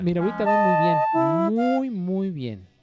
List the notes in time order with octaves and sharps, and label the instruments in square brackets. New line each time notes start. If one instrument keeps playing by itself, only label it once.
[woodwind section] F3 G#3 C#4
[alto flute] D#5 [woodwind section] A5
[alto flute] E4
F5